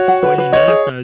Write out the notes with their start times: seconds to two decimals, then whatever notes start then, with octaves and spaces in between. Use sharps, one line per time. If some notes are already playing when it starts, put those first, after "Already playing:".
Already playing: F#4 C#5
0.08 F#5
0.23 B4
0.38 B4
0.52 C#5 D#5
0.68 G#4